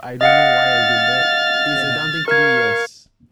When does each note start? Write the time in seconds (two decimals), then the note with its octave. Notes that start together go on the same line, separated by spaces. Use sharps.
0.21 D#5 F5 F#5 F6 A6
2.28 A#4 F5 C#6 G#6